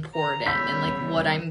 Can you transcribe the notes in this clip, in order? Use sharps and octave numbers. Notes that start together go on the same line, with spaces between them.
A#5
C#3 G3 B3 C#5 B5 E6 G6 B6